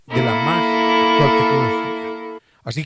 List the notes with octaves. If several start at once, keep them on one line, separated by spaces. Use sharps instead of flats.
A#3 E4 A4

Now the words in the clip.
de la más actual tecnología. Así